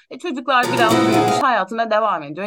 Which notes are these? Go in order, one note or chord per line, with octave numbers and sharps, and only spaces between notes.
B2 D3 F3 F#3 A3
A#2 D#4
B3 D#4 E4 C5 F#5
G#4 F5
F5